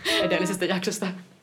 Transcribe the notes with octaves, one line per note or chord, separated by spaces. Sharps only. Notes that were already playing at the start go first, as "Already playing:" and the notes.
E4 E5
D#5
D#4 D5